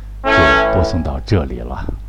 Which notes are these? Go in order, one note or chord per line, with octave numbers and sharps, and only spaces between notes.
A2 E3 A3 C#4